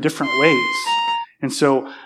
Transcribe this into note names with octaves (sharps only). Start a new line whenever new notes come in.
C6
A#5